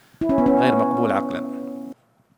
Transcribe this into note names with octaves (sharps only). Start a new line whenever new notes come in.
E4
C#4
B3
C#4